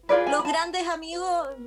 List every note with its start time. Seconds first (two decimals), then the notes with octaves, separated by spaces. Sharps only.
0.09 F4 G#4 B4 D5
0.27 G#5
0.39 B5
0.45 A5